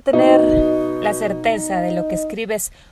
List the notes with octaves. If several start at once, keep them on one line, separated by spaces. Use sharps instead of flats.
B2 D#4